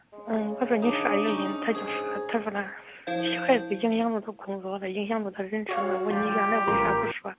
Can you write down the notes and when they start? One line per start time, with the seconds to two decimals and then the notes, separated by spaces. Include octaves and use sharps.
0.12 G#3
0.38 C#3
0.82 D4 D#4
1.26 C#4 D#4
1.75 G#2 G#4
3.07 F3 E4 C5 F5 G6
5.69 F#4 C#5 F5
6.10 G3 F4 G4
6.67 A1 F4 A#4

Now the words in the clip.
嗯，我说你啥原因？他就说，他说了，小孩子影响到他工作了，影响到他人生了。我你原来为啥不说？